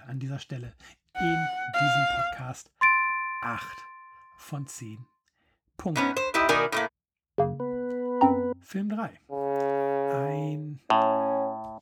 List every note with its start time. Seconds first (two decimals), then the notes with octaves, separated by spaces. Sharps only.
1.16 F#5
1.74 F5
2.81 C6 A6 D7
5.96 G#2 B3 C#4
6.17 C5
6.34 G#2 E4 G4 D#5
6.49 B2 D#3 D#4 A#4 D5 G#5
6.72 A2 A3 A#3
7.38 F#2 C#3 A#3
7.60 B3 B4
8.21 F#2 C4 A#5
9.31 C#3
10.90 A2 C#4